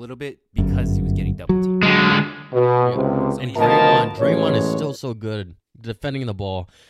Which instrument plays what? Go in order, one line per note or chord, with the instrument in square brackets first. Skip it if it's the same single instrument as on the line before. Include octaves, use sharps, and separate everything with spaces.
[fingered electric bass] G1 F#2
F#3
[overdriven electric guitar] D3 G#3
[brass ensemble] B2
C#2 C3
D2 B2 F3 A#4 D#5 A5
A1 F#2 G#3 C#5